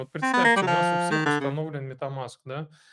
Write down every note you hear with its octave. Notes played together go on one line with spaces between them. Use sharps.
C4
B3
A#3
G3
F#3
F3
D#3
D3
C#3